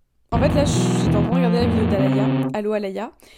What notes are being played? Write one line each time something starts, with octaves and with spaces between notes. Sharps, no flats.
G#1 E2
B2 E3 F#3
D#2 B2 E3
F3
F2 A2 A#3
C#3 C4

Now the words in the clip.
en fait là j'étais en train de regarder la vidéo d'Alaya, Allo Alaya,